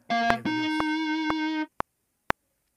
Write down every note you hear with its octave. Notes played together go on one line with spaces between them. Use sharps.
A#3 F5
D#4